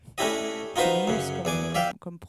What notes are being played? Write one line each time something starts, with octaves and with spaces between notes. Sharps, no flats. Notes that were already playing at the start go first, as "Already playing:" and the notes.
A3 C#4 D4 E4 G4 D#5
D#4 F4 F#4 B4 C5
F#2 C#3
E2 D5 G#5 D6
D5 E5 F5 G5